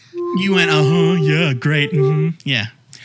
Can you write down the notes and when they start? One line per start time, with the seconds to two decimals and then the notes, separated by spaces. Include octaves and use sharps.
0.14 F4
0.46 G4
1.71 A4
1.94 G4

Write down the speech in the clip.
You went, uh huh, yeah, great. hmm yeah.